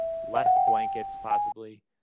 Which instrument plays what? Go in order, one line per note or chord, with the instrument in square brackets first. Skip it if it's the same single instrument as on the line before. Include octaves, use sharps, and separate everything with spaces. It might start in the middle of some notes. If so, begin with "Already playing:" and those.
Already playing: [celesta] E5
F5
F#5
G5
G5
G#5